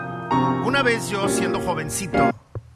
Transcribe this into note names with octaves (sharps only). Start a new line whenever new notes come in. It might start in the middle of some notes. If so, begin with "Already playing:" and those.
Already playing: C3 F3 D#6 G6
C3 F3 C4 F4 A#5 C#6
A#2 G3 C#4 F4
A#2 G3 C#4 F4 F5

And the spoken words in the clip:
una vez yo siendo jovencito,